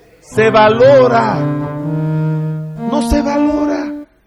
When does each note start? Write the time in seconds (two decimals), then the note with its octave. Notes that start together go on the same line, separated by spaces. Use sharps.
0.33 C3
0.82 C3
1.31 D3
1.81 D#3
2.79 A#3
3.28 D4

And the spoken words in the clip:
se valora. No se valora.